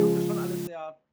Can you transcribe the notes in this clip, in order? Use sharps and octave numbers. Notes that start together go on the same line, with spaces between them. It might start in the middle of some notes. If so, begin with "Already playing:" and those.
Already playing: C#3 F3 G#3